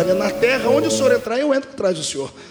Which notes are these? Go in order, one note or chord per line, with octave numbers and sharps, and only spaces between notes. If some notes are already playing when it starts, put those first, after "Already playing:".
Already playing: D2 C#5 E5
D3
D2
C#5
A2 A#4 D5
A4 C#5
A2
C#5 E5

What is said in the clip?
Ele é na terra, onde o Senhor entrar, eu entro atrás do Senhor.